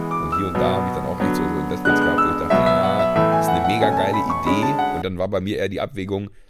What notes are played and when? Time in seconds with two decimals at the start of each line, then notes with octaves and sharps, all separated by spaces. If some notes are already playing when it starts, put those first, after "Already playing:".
Already playing: E3 G#3 B3
0.11 D6
0.32 E6
0.55 B2 F#3 B3
1.20 D3 F#3 B3
1.85 D3 G#3 B3 F#6
2.02 F#6
2.18 E6
2.50 B2 F#3 B3 E5
2.66 E5
2.83 F#5
2.99 E5
3.15 A2 E3 A3 E5
3.32 G#5
3.48 F#5
3.64 F#5
3.80 B2 A3 C#4 G#5
3.92 G#5
3.97 A5
4.14 B5
4.30 C#6
4.46 D3 G#3 C#4 B5
4.63 A5
4.79 F#5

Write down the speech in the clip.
Und hier und da habe ich dann auch echt so, so Investments gehabt, wo ich dachte, ja, ist eine mega geile Idee. Und dann war bei mir eher die Abwägung,